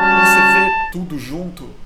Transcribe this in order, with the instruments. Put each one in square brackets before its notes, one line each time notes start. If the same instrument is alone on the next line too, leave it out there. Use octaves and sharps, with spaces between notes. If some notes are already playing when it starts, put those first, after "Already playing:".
Already playing: [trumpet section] G3 C#4 F#4 A5